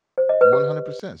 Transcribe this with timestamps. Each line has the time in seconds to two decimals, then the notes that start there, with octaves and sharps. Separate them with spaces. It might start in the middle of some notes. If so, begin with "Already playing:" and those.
0.18 C5
0.29 D#5
0.41 B4
0.53 G4